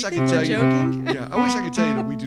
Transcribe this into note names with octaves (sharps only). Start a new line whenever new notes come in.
C3
C3
B3
A3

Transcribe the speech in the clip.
you I could tell you. Joking? Yeah, I wish I could tell you that we do